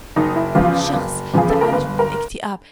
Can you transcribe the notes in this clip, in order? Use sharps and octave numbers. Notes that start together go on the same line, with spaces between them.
F#1 D#4
E4
E2 C#3 F3 F4
F#1
E2 C#3 F3 G#4
A4
A#4
G1 B4
A#4